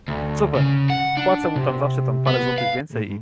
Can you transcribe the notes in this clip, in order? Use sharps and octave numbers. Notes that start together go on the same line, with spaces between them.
D2
C#3
F#5
D4
C3
B3
F5